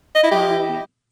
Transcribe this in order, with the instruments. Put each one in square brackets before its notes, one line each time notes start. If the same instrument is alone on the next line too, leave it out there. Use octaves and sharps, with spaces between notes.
[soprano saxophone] D#5
E4
G4